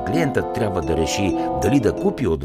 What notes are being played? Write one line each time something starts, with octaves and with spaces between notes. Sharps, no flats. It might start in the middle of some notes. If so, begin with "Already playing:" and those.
Already playing: G#3 B3 F4
C4
F3 B3 F4 A4
F3 B3 D4 E4
C3 F3 B3 E4
E4
F2 C3 G#3 D4
E4